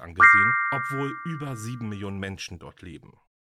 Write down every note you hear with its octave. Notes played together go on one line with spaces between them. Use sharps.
D6 F6 G6 A#6 C7